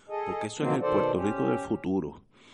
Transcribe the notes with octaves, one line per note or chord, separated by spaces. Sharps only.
G#4 A4 D#5
B2 D#3 F3 F#3 A#3 C4
B2 D#3 A4 C5 D5
C#4 G4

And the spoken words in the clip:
porque eso es el Puerto Rico del futuro